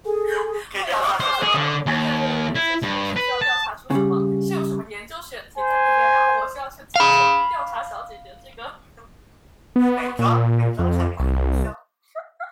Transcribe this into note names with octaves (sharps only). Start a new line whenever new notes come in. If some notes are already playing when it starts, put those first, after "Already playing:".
G#4 A4 G#5
C5
G#4
D3
D#2
E4
G2
B4
A5
C#3 G3
C5 G#5
F5 B5
B3
A#2
F2
C2